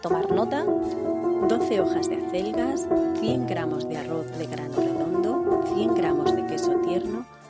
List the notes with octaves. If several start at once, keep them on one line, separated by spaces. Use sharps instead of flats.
F#4
G4
A#2 F#4 G#4
E4 F#4
E4
F4
E4 F#4
E4 F#4
E4 F#4
E4
F4
E4 F#4
B2
E4 F#4
E4
F4
F4
G4
E4 F#4
F4
E4
F4
F4
A#2 E4 F#4
F4
F#4
F4
F4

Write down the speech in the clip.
tomar nota. 12 hojas de acelgas, 100 gramos de arroz de grano redondo, 100 gramos de queso tierno,